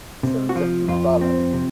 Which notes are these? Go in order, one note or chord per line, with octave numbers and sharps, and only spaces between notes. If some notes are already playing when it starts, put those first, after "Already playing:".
C3
F#4
F3 F4
F2 F4
C4
C3